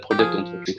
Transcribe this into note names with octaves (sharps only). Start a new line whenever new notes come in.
G4
F3 G#4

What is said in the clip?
productontwikkeling